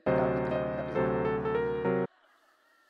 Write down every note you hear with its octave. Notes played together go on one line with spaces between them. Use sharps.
D2 C3 F#3 C5 D#5
C5 D#5
D2 C3 F#3 A4 C5
A4
A4
A#4
C3 F#3 A#4